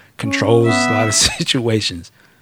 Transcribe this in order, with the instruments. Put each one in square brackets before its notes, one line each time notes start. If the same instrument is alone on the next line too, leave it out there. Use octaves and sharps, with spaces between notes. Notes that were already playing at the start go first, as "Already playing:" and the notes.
[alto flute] C#4
[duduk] B3 [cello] E5